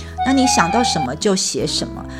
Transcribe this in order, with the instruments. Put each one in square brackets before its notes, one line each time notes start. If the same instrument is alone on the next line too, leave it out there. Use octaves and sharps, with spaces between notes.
[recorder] F#5
G#5
G5